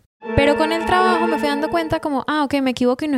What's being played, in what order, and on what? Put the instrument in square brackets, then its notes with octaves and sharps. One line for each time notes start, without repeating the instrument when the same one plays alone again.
[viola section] A3 A#4 A5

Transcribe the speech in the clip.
Pero con el trabajo me fui dando cuenta como, ah, ok, me equivoco y no